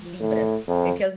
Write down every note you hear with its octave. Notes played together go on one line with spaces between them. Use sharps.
A2
F2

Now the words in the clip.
libras. É que às